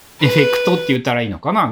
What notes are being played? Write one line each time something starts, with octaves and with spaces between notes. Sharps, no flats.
B4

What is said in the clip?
エフェクトって言ったらいいのかな？